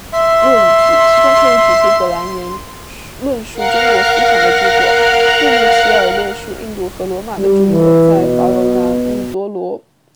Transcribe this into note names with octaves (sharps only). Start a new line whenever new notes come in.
E5 C6
A#4 F5 F#5 A#5 F6 F#6
G3
E3
B2